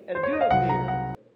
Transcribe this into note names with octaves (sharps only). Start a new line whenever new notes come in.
C5
C#5
D#5
F5
C2 C3 F#3 F#5
A#5
F#5